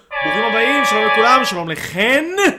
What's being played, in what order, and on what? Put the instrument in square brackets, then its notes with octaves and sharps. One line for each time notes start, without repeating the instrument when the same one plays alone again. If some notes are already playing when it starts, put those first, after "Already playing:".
[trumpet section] C#5 D5 G#5 B5 D6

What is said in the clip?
ברוכים הבאים, שלום לכולם, שלום לחן,